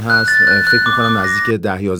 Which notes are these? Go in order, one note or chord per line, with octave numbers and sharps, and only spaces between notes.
F#6
A6
F#6
F#6
D6
D6
A#6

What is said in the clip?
هست. فکر می‌کنم نزدیک 10